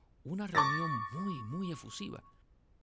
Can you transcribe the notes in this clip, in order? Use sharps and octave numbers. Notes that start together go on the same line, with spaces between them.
C#6 D6 A6 A#6